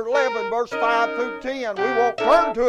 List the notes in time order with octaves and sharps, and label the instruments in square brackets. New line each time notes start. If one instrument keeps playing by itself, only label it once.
[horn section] A#4
[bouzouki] C#4 D#5 [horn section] D#4 A#4
[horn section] C3 G4 [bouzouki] F#5
[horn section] D4 E4 A#4 [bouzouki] A4 E5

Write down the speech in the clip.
11, verse 5 through 10. We won't turn to